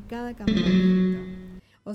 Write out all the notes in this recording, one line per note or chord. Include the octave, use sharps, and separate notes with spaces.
A3
F3
F#3